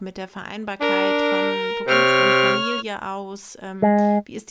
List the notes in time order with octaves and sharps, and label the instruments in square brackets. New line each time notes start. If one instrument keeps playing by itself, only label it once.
[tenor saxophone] D4 [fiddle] A#4
[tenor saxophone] C3 [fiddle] C#5 F6
[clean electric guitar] G#3